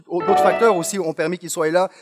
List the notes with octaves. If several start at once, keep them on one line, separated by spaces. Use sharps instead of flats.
A4
F#4
D5
D#5
E5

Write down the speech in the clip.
D'autres facteurs aussi ont permis qu'il soit là.